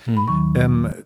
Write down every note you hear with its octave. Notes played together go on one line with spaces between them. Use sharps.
B5
D#2 D#3 F#3 C#6